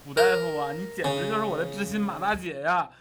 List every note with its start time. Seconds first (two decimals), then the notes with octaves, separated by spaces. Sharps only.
0.17 A#4
1.04 C#3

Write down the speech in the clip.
古大夫啊，你简直就是我的知心马大姐呀！